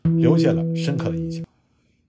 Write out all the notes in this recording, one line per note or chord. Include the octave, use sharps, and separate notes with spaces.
E3